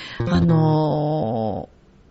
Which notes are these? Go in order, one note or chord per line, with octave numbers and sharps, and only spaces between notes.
A#2
F3
F2
A2
A#2